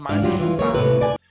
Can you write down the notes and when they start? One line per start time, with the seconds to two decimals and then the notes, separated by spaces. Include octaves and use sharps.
0.09 G#2 D4 F5
0.22 F#3 G3 F4
0.39 E3 F4
0.59 A#3 C#5
0.75 A2 C3 B4
1.01 D5 G#5